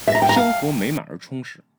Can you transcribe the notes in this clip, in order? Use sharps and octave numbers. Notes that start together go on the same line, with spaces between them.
E5
A#5
G5
A#5
F5